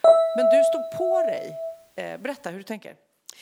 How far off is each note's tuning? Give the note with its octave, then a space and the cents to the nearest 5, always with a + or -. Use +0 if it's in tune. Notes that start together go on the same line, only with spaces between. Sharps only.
E5 -5